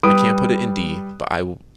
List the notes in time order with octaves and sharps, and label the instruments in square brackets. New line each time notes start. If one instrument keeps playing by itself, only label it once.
[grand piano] G3 B4 D#6 D7